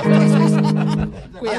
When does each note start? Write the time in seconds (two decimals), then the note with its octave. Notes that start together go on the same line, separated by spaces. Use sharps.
0.03 D#3 G#3 A#4